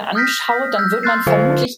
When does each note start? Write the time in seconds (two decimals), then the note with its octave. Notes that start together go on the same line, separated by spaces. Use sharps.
0.15 D#6 F6 G6 A#6 B6
0.76 E6 F6 G6
1.03 C6 F6 F#6 A6 C7
1.27 D3 F4 C5 F5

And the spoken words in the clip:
anschaut, dann wird man vermutlich